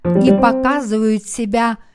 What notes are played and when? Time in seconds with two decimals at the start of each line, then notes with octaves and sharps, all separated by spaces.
0.05 F3
0.15 G3
0.27 G3
0.38 C4